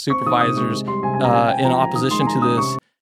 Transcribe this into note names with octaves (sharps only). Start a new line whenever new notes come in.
C4 C#6
D#3 D#6
C3 D#6
G#3 C#6
C3
G3 C6
C3 G#5
G#5
C#4
A#5
C4 G#5
C4 G5
F3 A#5
F3 A#5
D#3 D#6
G#3 C6
G#5
D#3 A#5
C#4 D#6
C3 C#6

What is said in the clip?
supervisors uh, in opposition to this,